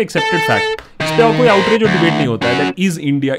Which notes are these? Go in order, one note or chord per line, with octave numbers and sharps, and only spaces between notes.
A4
D#3 D#4
A#4 C5
D2
C#4 F#4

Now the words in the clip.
accepted fact इस पर और कोई आउटरीच और डिबेट नहीं होता है that is India